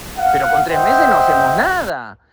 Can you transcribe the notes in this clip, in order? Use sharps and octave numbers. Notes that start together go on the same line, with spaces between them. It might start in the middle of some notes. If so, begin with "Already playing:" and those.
F5 F#5
C5 D#5 E5 F#5 G5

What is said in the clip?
Pero con tres meses no hacemos nada.